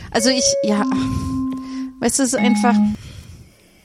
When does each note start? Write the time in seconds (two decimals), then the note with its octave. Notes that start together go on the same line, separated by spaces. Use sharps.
0.19 C#5
0.77 C4
2.38 G#3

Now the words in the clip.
Also ich, ja, weißt du, es ist einfach.